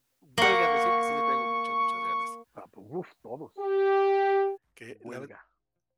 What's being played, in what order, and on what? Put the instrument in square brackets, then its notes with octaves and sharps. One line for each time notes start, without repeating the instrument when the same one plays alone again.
[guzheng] A#3 F#5 [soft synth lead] C#6
[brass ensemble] G4